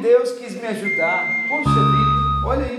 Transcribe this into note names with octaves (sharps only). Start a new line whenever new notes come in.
C7
C#2 D#6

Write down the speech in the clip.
Deus quis me ajudar. Poxa vida, olha aí